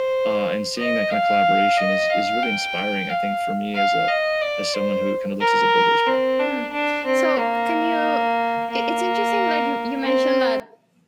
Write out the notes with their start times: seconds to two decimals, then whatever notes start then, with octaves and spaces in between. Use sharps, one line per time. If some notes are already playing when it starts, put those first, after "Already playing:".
Already playing: C5
0.78 D#5
1.10 F5
1.77 D#5
2.10 F5
2.43 G5
3.09 F5
3.74 F5
4.08 D#5
4.41 D5
4.74 C5
5.40 A#4
6.07 C4
6.40 D4
6.73 D4
7.05 C4
7.38 A#3
8.71 A#3
10.03 C4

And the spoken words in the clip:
Uh, and seeing that kind of collaboration is is really inspiring. I think for me as a as someone who kind of looks as a builder as well. Hmm. So can you? It's interesting that you you mentioned that